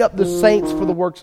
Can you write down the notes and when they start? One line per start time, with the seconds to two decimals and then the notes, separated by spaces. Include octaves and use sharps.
0.18 F3
0.62 D#3